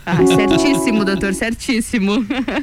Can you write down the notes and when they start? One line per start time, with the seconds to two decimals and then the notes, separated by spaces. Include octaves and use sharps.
0.19 C#4 F#4
0.51 E4